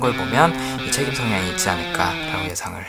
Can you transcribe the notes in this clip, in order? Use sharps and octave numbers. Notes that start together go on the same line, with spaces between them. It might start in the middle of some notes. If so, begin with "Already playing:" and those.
C#3
C3
C3
B2
C#3
C3
F#3
F3
E3
D#3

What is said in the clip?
걸 보면 이 책임 성향이 있지 않을까라고 예상을